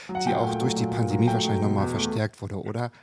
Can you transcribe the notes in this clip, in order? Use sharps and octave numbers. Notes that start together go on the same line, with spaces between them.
F#3
F#5
A#2 G5
A3
F#3
A#2
A#2
F#3
A3 G5
F#3
B2
E2
A3